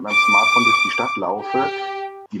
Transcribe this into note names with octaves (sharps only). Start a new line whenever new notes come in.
D6
G4